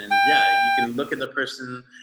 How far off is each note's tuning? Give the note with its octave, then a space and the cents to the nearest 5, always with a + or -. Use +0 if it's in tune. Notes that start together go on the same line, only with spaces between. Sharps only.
G5 +20